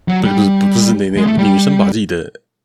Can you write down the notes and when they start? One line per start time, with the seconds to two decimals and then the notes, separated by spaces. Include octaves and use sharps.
0.08 F#3
0.24 G3
1.17 G#3
1.27 A3
1.38 G3